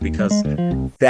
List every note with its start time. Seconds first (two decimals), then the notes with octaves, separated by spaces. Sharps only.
0.01 D#2
0.19 G3
0.31 G#3
0.45 D2
0.58 F3
0.71 C2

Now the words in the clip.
because they